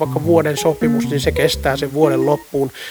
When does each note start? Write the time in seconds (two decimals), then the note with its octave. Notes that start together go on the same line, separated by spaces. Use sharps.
0.05 C3
0.24 G#2
0.45 A6
0.57 G#4
0.81 A#3
1.04 C3
1.23 D#2
1.36 B4
1.54 C#2
1.70 C#3
2.03 E4
2.22 A#5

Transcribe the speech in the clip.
vaikka vuoden sopimus, niin se kestää sen vuoden loppuun,